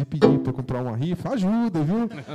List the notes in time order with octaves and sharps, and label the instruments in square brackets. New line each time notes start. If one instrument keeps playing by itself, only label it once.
[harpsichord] C#3 E3 G3 A3 C4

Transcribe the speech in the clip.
e pedir para comprar uma rifa, ajuda, viu?